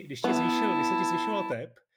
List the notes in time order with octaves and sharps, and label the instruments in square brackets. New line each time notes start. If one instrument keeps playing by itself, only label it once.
[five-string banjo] B3 [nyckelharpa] E4 A5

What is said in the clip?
když, ti zvýšil, když se ti zvyšoval tep,